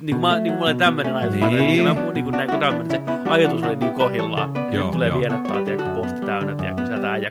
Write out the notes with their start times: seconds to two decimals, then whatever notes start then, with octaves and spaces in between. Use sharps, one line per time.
0.12 B2
0.31 A3
0.49 F#3
0.66 B2
0.85 B2 B3
1.04 A3 C#4
1.22 F#3
1.41 B2 C#4 E4
1.59 B2 C#4 E4
1.78 A3
1.96 F#3 B3 D4
2.15 B2
2.33 B3 D4 F#4
2.48 F#4
2.52 G3 C#4 E4
2.70 E3 B3 D4
2.89 C#3 C#4 E4
3.07 B3 C#4 E4
3.25 G3 D4 F#4
3.44 E3 D4 F#4
3.63 C#3 D4 F#4
3.81 B3 E4 G4
4.00 G3 G4 B4
4.18 E3 A4 C#5
4.37 C#3 A4 C#5
4.55 B3 B4 D5
4.74 G3
4.93 E3
5.11 C#3
5.29 B3 A4 C#5
5.45 G3 C#5
5.54 G4 B4
5.66 D3 G4
5.79 F#4 A4
5.85 F#2
6.03 B3
6.22 G3
6.41 D3
6.59 F#2
6.78 B3
6.96 G3